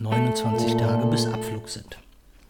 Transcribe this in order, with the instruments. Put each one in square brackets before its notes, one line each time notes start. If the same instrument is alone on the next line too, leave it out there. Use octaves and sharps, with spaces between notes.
[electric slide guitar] A3 A4
[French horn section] A#2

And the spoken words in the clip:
29 Tage bis Abflug sind.